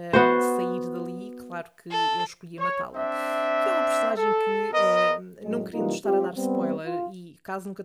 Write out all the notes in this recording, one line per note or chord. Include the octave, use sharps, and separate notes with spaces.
B3 F#4 C5
A4
C#5
C4 D4 E5
A4
B3 A#4 D#5
F#2 A2 F#3 G#3
C3 E3 G3 A#3 D#4 F4
G#3 C4 F4 G4
G3 B3 C4
F4